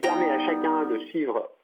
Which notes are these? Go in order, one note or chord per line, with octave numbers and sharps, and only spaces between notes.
G3 B3 D#4 G5 A#5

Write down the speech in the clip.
permet à chacun de suivre